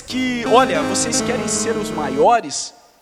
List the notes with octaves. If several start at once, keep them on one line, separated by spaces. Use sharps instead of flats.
G#2
D#3
A1 C4
G#3
C#4
G#2 C4
D#3
C4
A1 A3
G#3
G#2
D#3
F#2
C#4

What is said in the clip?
que, olha, vocês querem ser os maiores,